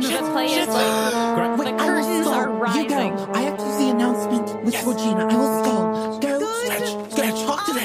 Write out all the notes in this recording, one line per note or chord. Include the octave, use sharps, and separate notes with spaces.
D#4
A3
A#3
A3
G3
G3
G#3
A3
G#3
A3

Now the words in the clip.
The play is like Gra- the I will curtains stall. are You go. I have to do the announcement with Yes. Georgina. I will stall. Go. Good Stretch. Talk to them.